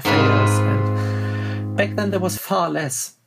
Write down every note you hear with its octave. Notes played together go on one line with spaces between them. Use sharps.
G#2 C4 F4 B4 G#5